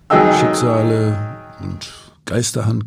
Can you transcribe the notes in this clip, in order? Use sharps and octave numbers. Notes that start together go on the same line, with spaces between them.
D#3 F#3 G#4 D#5 G5 E6